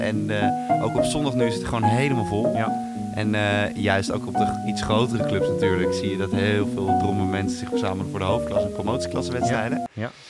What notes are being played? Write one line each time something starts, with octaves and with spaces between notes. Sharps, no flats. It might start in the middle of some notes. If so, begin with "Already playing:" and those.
Already playing: A#2
D#3
B3 F#5
D#3 F5
B2 D#5
B2
A#4
F#3
A#2 G#5
F3
A#2
D#5
F5
A#3 F#5
G#2
A#3
A#3
A#3
B2
G#2 F#5
G#2
A#3
D3 D5
B4
F3
A#4
F#2
B4
F#3
A#3
B2
F#2 F#5
F#2
B3
B3 A#4
D3
D#2 D5
G#3 D#5
F2
F2
A#2 F5
B3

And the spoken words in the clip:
En eh, ook op zondag nu is het gewoon helemaal vol. ja. En eh, juist ook op de iets grotere clubs natuurlijk... zie je dat heel veel dromme mensen zich verzamelen... voor de hoofdklasse- en promotieklassenwedstrijden. ja.